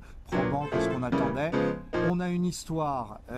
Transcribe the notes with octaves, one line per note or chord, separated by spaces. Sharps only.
A#2 F#3 B3 D4
A#2 F3 A3 C#4 E4
C#3 E3 G3 A#3 C#4
C#3 F3 G#3 B3
A#2 F3 A#3 D#4